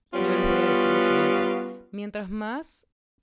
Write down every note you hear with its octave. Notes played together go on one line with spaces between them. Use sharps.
G3 B3 C#4 F4 F#4